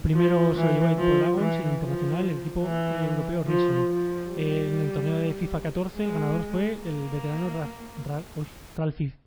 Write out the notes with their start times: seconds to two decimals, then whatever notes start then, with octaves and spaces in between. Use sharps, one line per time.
0.13 F3
0.55 E3
0.98 F3
1.39 E3
1.81 F3
2.64 E3
3.47 F3
3.89 F3
4.30 G3
5.97 G#3
6.80 A#3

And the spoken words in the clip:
primero se lo llevó el equipo Dragons y el internacional el equipo eh, europeo Rison. En el torneo de FIFA 14 el ganador fue el veterano Raf, Ra- os- Ralfi,